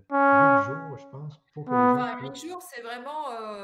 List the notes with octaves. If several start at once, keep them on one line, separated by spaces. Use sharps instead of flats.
C#4
B3